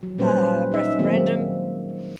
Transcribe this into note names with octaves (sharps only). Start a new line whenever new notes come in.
F#3
A#2 G3 C#4 B4 C5
C#4 D#4 E5
D#3 F#3 G#3 A#3 C4